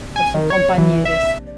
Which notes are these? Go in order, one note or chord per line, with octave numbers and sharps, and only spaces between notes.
G#5
D#3
C#5
E3
E5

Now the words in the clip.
por sus compañeros.